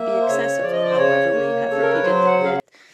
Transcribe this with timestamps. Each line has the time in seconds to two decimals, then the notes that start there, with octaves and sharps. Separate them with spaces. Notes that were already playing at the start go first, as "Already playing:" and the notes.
Already playing: A#3 E5
0.21 C5
0.28 C#3 C#5
0.63 F3 D5
0.73 D#5
0.82 D5
0.90 C5
0.98 C#3 C#5
1.33 A#3
1.68 C#3 A4
1.82 A#4
1.92 B4
2.03 F#3 C5
2.26 F#5
2.38 C#3
2.44 F5